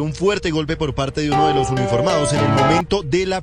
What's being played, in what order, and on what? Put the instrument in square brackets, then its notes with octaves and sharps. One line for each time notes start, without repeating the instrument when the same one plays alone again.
[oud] D#2 G4
G3
E4
F#2 A2 E4
C4 E4 G#4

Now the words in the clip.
un fuerte golpe por parte de uno de los uniformados en el momento de la